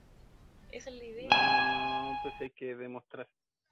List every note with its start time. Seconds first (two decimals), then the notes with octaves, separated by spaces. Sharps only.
1.32 G#5